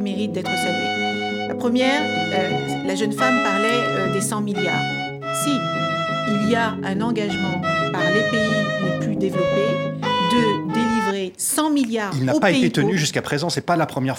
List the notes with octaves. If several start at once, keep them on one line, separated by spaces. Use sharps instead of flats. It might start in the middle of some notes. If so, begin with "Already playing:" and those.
Already playing: B3
G#2
E3
B3 F#5
G#2
G#3
G#2
G#3
G#2
B3
G#3
B3 F#5
G#2
E3
G#3
C#2
C#4
C#4
C#3
G#3 E5
C#4
C#4
C#3
C#3
C#2
C#2
G#3
C#3 F#5
C#2
C#4
C#3
C#3 E5
G#1
E3
G#1
G#1
G#1
C#3
F#2
F#2
C#3
E3
E3
F#2 F#5
G#1
E3 E5
C#3
D#3 D#5
G#2
G#1
G#1
G#1
G#1
D#3
G#1
G#1 C#5
G#1
G#1
G#1
G#2 B4
G#2
D#3
D#3
G#2 A4